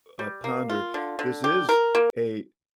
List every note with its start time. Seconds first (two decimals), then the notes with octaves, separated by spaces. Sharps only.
0.19 G3
0.44 A#3
0.69 F4
0.94 D3
1.19 D3
1.44 G4
1.69 A#4
1.95 A#3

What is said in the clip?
uh, ponder. This is a